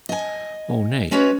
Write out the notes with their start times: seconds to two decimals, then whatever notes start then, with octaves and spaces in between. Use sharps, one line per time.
0.09 D#5 G#5
1.11 G#3 C#4 F#4 B4 C#5